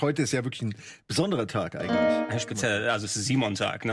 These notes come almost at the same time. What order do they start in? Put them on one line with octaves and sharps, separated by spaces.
D5 B3 A#3 D#4 G#4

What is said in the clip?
Heute ist ja wirklich ein besonderer Tag eigentlich. Ein speziell, also es ist Simon-Tag, ne?